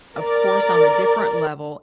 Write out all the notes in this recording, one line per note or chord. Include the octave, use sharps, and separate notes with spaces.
A#4 D5